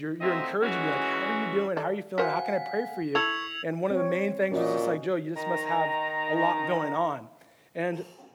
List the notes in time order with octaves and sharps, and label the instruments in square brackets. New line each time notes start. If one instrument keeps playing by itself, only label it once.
[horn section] F#3 A3 C4 F4 D#5 E5
E3 G#3 C#4 F#4
[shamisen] A4 D5
[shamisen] F#4 A#4 C5 [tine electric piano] F5 F#5 G#5 [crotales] B6
[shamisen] E4 A4 [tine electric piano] C#6 [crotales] E6 G#6 F7
[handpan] C4 C#5
[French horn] A#2 [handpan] C#4 F#4 D#5
[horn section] D#3 A#5